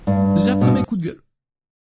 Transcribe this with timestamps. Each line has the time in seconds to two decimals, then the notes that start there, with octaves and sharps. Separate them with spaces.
0.07 G2
0.61 B2